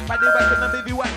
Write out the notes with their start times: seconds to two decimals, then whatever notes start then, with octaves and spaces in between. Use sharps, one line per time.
0.14 F6
0.20 G6
0.26 D#5